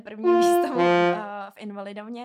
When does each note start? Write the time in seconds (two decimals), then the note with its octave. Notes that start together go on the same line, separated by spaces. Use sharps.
0.24 F4
0.77 F3